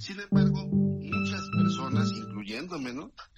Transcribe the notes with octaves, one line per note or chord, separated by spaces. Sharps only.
D2 D3 G3
G2 D3 G3
G2 G3 E6
A2 E3 G3 E6
A2 G3